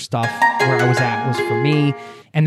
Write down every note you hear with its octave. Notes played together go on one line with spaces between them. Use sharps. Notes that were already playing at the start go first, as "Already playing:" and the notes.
A#3 G#5
A#5
F4 G#4 G#5
F#5
A#3 G#5
F4 G#4
A#3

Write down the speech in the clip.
stuff where I was at was for me. And